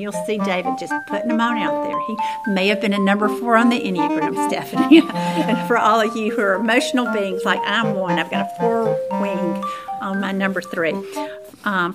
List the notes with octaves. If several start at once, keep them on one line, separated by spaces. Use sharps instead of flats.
F3 D#5
G3 D6
C4 G5
D4 G6
D4
D#5
D#4
D6
D4
D5
C6
A5
G6
D5
C6
C4 G4
F5
C4
A#4
D4 A#5
D#4
D4
G4
D4
F5
C4 F5
D6
F3
A5
F6
F5
D6
A#4
A#5
D#5
A3 F6
A#4
G3
A#5
D#3 C5
F3 A#5
G3 F5
F3 C5
D#3 C5
G3 A#5
C5
D6
G5
G6
C5
D6
G3 G4
D4 D#5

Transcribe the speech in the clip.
you'll see David just putting them on out there. He may have been a number four on the Enneagram, Stephanie. and for all of you who are emotional beings, like I'm one, I've got a four wing on my number three um,